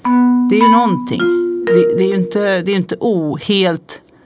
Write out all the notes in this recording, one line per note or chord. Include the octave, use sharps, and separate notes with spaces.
B3
B5
F4
A#4